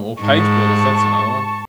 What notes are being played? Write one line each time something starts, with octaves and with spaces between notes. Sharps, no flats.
G#2 A5 C#6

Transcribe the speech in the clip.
Well, page builders, that's another one.